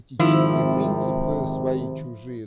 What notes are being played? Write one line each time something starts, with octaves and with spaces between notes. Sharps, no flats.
G#1 C3 D#3 F3 E4